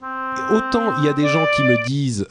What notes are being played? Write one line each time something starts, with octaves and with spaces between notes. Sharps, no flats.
C4
D5